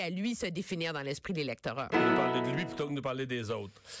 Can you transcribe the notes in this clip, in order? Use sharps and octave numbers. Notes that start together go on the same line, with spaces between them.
F#3 A3 B3 E4 F#4 D#5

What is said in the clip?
à lui se définir dans l'esprit de l'électorat. Nous parler de lui plutôt que nous parler des autres.